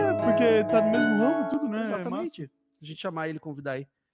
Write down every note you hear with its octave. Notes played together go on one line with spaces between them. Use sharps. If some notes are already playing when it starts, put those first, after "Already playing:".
Already playing: G#2 E5
E3 G#3
G#2
E3 G#3
D3 F#5
A3 C#4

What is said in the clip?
é, porque tá no mesmo ramo, tudo, né? É. Exatamente. a gente chamar ele e convidar aí.